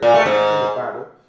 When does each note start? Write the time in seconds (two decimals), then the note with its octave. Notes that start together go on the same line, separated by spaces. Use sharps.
0.02 A#2
0.14 A3
0.26 G#2